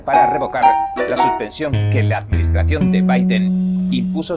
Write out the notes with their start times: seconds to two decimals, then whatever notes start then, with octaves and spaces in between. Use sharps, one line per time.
0.13 F#4 F#5 G#5
0.62 E4 G5 A#5
0.96 E4 F#4 B4 D5
1.16 E4 F#4 F#5 A#5
1.73 G#2
2.32 E2
2.81 F#3